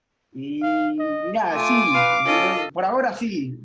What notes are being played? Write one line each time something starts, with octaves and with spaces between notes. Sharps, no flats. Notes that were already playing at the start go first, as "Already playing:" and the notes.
F5
D#5
A3 F4 G#5 D6
B4 F5
C#4 F4 A4 D#5